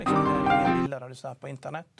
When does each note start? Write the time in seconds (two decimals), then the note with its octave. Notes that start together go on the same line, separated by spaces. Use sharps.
0.06 G2 D#3 G3 C4 D#6
0.16 D6
0.25 C6
0.46 G5
0.50 F5
0.65 F3 C4 G5